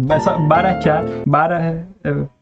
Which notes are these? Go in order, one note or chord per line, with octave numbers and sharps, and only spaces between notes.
A#2 G3 A#3 A#5
A5
A#5
D#2 D#3 A3 C4 F5
F5
A4
A#2 A3 C4